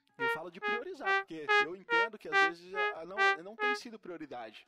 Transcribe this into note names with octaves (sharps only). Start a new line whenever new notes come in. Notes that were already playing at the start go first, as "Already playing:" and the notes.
A#4
G#4
G4
G#4
A#4
G4
G#4
G4
G#4